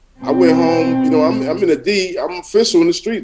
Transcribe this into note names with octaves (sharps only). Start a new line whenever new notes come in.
B2 C4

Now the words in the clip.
I went home, you know, I'm, I'm in a D, I'm official in the street.